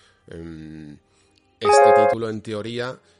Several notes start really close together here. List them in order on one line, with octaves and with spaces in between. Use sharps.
G#4 G#5 C#5 F5 C5